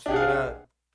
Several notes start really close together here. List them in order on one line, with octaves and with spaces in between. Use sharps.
D4 G4 G#4 F#5 F5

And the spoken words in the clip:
si hubiera